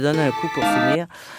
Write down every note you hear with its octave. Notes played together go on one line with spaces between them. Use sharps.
A4 A5 D6 B6
G#3 B3 D#4 B4 F5